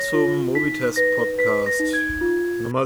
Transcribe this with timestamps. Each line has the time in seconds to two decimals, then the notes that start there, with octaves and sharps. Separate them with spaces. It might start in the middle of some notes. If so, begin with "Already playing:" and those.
Already playing: C#5 A#6
0.14 F4
0.55 D#4 B6
0.96 B4 A#6
1.38 B4 B6
1.66 A#6
1.80 D#4
1.93 G#6
2.21 F4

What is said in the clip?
zum Mobitest Podcast Nummer